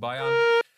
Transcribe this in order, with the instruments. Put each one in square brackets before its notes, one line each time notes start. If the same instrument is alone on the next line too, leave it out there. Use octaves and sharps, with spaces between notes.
[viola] A#4